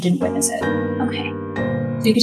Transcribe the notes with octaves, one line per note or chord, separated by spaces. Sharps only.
F#2 A#3
G2 D#3 A#3 B3 G6 A#6
G1 A#2 C5 A#6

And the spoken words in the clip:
didn't witness it. Okay. So you can